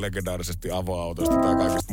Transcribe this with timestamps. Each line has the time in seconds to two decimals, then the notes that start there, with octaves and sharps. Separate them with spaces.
1.21 E4
1.26 D#5
1.31 C4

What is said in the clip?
legendaarisesti avoautoista tai kaikista